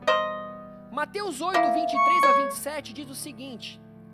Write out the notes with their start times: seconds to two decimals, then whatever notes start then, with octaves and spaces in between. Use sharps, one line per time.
0.07 A#4 C5 D#5
1.54 A#3 E4
1.96 C#6
2.23 C#5